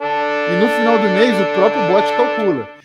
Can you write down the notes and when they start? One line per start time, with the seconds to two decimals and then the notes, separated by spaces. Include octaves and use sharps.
0.01 D4 A4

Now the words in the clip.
E no final do mês, o próprio bot calcula.